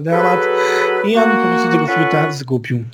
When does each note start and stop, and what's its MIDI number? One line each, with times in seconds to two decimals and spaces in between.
0.11 1.08 54
0.11 1.08 68
0.11 1.08 69
0.11 1.08 71
1.14 1.83 58
1.14 1.83 66
1.88 2.30 61
1.88 2.30 65
1.88 2.30 69
1.88 2.30 71
1.88 2.30 78
1.88 2.30 85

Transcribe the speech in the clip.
dramat. I on po prostu tego fiuta zgubił.